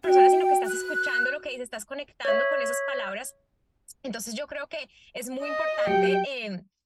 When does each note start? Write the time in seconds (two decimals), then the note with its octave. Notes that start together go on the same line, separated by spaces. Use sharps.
0.04 F#4 G5
0.66 F#6
2.25 C#5 E5
5.42 D#5
5.87 F#3 G4 G5 C#7